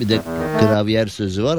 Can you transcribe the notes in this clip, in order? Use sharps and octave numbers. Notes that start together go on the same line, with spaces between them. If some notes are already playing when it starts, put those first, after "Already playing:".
E2
E2
D#3
A3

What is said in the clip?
Bir de gravyer sözü var.